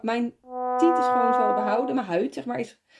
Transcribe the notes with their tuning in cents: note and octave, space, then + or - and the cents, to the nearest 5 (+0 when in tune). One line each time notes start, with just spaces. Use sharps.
B3 +20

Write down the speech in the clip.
Mijn tiet is gewoon zo behouden. Mijn huid, zeg maar, is